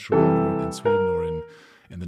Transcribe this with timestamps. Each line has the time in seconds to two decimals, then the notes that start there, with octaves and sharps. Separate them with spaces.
0.12 C3 E3 G3 A4
0.85 A#4